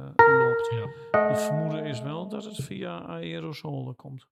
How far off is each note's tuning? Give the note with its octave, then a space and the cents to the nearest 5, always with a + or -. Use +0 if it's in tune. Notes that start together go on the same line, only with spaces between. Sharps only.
A#4 -15 A#5 -5
A3 -35 D#5 +0 F#5 -20